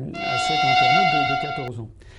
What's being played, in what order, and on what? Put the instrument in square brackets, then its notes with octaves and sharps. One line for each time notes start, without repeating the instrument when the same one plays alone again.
[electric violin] F5 F#5